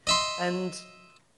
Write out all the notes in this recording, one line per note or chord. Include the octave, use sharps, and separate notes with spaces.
D#5 E5 C6